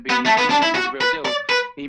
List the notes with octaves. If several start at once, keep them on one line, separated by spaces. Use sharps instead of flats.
B3
A3
B3
D4
E4
F#4
B4
D5
B4